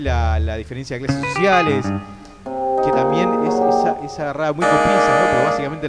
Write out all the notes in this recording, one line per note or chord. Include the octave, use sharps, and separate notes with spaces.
D#2
C#3
B4
G4
G#4
G#2
G2
C3
D#4
A#2
G#4
F#3
G4
G#3 A#3 D4 D#4 D5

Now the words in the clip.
la, diferencia de clases sociales, que también es, agarrada muy con pinzas, ¿no? Porque básicamente